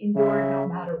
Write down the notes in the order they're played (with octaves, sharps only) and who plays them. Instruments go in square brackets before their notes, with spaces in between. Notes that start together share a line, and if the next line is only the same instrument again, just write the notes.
[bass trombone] C#3 [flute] E5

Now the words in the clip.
in your no matter